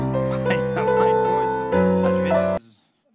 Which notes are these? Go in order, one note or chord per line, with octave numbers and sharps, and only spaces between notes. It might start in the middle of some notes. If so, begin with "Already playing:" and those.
Already playing: C2 C3 G3 D5
C5
B4
A4
B4
A4
A4
F#2 F#3 B4
C5
E5
D5